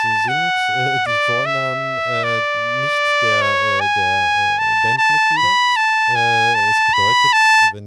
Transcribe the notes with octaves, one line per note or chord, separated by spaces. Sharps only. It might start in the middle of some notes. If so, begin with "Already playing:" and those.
Already playing: A5
F#5
D5
E5
D5
C#5
G#5
A5
A5
B5
A5
G#5
A5
B5
A5